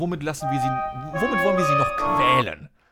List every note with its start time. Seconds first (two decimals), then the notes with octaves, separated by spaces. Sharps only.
0.42 D#5 G5
1.15 C4 F4 C#5
1.58 D5 D#6
2.00 A#3 D4 E4 A4 C#6